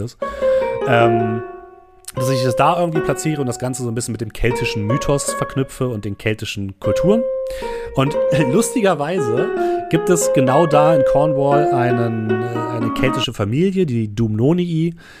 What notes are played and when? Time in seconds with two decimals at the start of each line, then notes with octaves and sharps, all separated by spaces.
0.22 C#5
0.42 C5
0.61 A#4
0.81 G#4
1.00 F4
1.19 F#4
2.17 C5
2.95 F#4
4.51 A#4
4.90 C#5
5.28 C#5
6.84 C5
7.62 A#4
8.06 A#4
8.14 C5
8.40 A#4
9.17 G#4
9.37 F#4
9.57 F4
9.95 G#4
10.21 C5
10.47 C#5
10.73 C5
11.51 F4
11.90 F#4
12.29 F#4
12.55 D#4
12.81 C#4
12.99 C#4
13.07 D#4